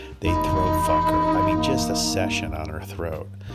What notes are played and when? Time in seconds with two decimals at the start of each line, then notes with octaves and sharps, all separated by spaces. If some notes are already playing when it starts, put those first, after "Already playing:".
0.24 F1 E2 D#4 B5
1.53 A#3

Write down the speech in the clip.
They throat fuck her. I mean, just a session on her throat.